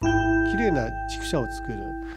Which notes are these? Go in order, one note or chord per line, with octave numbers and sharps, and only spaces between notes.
G#1 E4 G5 G6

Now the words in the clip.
きれいな畜舎を作る。